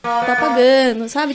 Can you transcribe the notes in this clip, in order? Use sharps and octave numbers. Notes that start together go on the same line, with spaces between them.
A#3
B3
A#3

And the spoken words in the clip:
tá pagando, sabe?